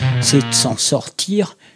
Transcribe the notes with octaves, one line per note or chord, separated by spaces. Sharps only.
C3
B2
A#2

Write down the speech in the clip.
c'est de s'en sortir